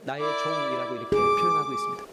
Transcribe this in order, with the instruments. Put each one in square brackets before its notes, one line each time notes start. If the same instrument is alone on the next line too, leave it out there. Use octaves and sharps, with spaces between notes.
[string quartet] E4 D5 D6
[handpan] G#4 [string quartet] D6